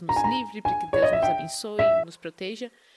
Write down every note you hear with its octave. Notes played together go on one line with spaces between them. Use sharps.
A#5
G#5
A#5
G#5
C#5
D#5
E5
G5
E5